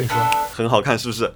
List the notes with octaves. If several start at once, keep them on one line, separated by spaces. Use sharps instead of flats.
B3 D4 A4 E5